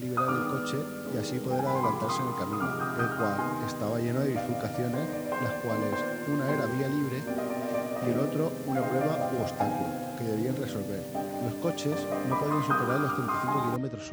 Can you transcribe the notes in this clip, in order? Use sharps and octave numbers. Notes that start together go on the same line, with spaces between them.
D#6
D#3 G#3 B3 D6 F6
D#3 G#3 B3
G5
G#5
B5
C6
C3 F3 G#3 B5 D6
C6 D#6
D#6
C3 F3 G#3 D6 F6
D#6 G6
D#6 G6
F6
C6 D#6
C3 D#3 B3 G#5 C6
C3 D#3 B3
D5 F5
D5
D#3 B3 C5
D5
D5
C5
D5
D#3 B3 C5
D5
C5
B2 G3 C4 C5
B2 G3 C4 D5
D#5
D5
D#5
D5
D#5
C3 D#3 G#3 B3 D5
G5
F5
C3 D#3 G#3 B3 C5 D#5
D5 F5
D#5 G5
D#5 G5
C3 D#3 B3 F5 G#5
C3 D#3 B3
D3 G3 C4 D#5 G5
D5
D3 G3 C4 D5
C5 D#5
B5 D6
C6 D#6
D3 G3 C4 D#6 G6
D6 F6
D6 F6
C6 D#6
D3 G3 C4 G#5 C6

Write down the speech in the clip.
liberar el coche y así poder adelantarse en el camino, el cual estaba lleno de bifurcaciones, las cuales una era vía libre y el otro una prueba u obstáculo que debían resolver. Los coches no podían superar los 35 km